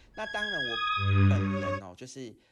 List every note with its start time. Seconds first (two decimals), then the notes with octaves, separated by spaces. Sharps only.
0.13 G#6
0.63 D#6
0.96 G2
1.39 C#5